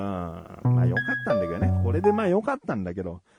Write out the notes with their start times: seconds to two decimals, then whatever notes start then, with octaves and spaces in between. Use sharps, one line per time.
0.65 B2
0.97 G#6
1.30 D5
1.62 F#2
2.04 G#5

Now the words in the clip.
まあ良かったんだけどね。これでまあ良かったんだけど、